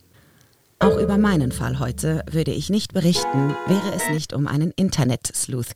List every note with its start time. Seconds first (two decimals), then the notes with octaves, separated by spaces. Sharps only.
0.81 D2 F3 G3 A4 C5 D5
3.15 B3 F4 G#4 B4
3.49 G#4
3.68 D#4
3.99 A#3 B3 E5 A#5